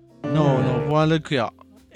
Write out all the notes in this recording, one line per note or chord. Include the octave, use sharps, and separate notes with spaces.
D3 D4
D2
A#3